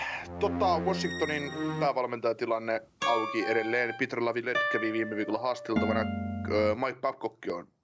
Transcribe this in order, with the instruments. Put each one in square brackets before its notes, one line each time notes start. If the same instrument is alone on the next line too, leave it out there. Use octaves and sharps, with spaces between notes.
[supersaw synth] F2
A#6
D#3
[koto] C#5 [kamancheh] D6
[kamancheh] G5
[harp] D5
[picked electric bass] F#2 G#3 A#3 [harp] F5